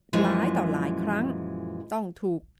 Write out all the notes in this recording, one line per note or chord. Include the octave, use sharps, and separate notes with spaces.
F#2 A#2 E3 F3 G#3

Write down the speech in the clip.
หลายต่อหลายครั้งต้องถูก